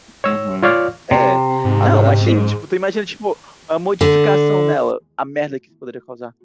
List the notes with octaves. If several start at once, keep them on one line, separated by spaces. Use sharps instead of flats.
C#5 E6
F4 C#5 D5 F5
C3
G#2
D3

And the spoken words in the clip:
Uhum. É. Não, Agora, mas, assim- tipo, tu imagina, tipo, a modificação nela, a merda que isso poderia causar.